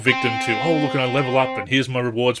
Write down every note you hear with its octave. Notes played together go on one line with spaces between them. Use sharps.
C5 G5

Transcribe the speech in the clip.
victim to oh look and I level up and here's my rewards